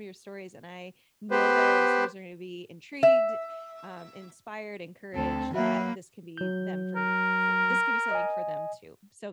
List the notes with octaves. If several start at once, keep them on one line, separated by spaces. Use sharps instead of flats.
B3 G4 B4 C5
E5
D2 C4 A4
F#3 A#3 F#4 B4 E5
F#3 G6
A#4
D#5 G#5